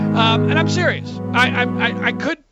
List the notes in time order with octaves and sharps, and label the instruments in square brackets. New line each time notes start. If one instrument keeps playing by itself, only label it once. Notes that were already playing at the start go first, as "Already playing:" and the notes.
Already playing: [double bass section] G#2 D#3 G#3 B3
G#2 F#3 B3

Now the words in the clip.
Um, and I'm serious. I, I I could